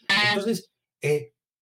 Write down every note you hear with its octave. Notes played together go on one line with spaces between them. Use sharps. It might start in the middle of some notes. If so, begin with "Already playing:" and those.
G3
G#3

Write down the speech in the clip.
Entonces, eh,